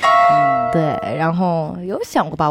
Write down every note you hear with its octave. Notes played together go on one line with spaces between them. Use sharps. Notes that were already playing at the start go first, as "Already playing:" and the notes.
A#4 E5 F5 C#6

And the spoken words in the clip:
嗯对，然后有想过吧？